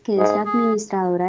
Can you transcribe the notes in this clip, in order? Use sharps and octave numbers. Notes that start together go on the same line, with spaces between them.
G#2 G#4
G#4